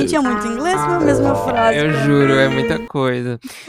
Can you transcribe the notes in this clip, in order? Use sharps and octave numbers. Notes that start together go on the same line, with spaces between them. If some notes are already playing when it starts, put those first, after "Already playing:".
G#3
D3
A1
G2
D5
D#4
E4
A#4